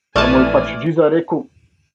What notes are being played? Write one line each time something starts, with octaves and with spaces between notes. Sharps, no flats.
A#1 E3 A3 D5 G#5 A5 F6